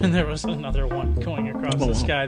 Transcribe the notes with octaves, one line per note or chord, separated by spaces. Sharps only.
G#2
A1
A3
D#1
F4
D2
A2
A3
C4
C#3
F#1
D#2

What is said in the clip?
and there was another one going across Oh, the wow. sky